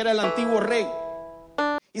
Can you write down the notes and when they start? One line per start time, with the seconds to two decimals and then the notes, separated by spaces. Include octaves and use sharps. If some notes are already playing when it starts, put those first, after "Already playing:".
0.23 E3 A3 E4
1.58 D4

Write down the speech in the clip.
era el antiguo rey. Y